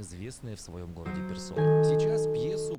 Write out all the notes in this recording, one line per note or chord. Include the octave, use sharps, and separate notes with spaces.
F#3 C5
D#3 A4 G#5